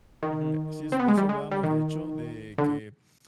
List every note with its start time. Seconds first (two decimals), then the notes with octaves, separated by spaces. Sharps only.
0.23 D#3
0.92 C4
1.00 B3
1.08 G#3
1.17 G3
1.29 G#3
1.51 G3
1.63 D#3
2.58 D3